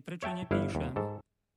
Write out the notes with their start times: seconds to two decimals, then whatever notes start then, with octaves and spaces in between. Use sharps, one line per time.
0.23 C#5 E5 G5 A5
0.51 G1 E4 B4 F5
0.75 D#2
0.96 G#2 A4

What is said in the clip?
prečo nepíšem.